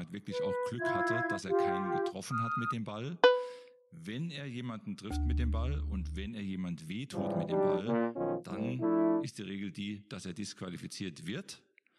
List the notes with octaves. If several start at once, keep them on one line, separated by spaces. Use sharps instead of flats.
B4
E4 F4 G#6
F4 G4
D#6 F6
B4
D2
G#2 C#3 E3 F3 G3
F#3 G3 D4 D#4 G4
A#2
B1 D#3 F3 C#4 D#4 F4
C2
F3 A3 D4 E4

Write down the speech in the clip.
hat, wirklich auch Glück hatte, dass er keinen getroffen hat mit dem Ball. wenn er jemanden trifft mit dem Ball und wenn er jemand wehtut mit dem Ball, dann ist die Regel die, dass er disqualifiziert wird.